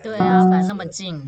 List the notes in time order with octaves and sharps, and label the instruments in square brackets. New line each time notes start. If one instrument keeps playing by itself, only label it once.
[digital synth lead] F#3